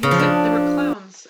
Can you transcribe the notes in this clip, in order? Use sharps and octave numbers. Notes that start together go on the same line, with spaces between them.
C#3
F3
D4